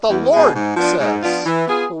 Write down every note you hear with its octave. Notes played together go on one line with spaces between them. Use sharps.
E2
B2 G#3
G#2
F3 B3 D4 F4
G#2
F3 B3 D4 F4
E3
B3 F4 G#4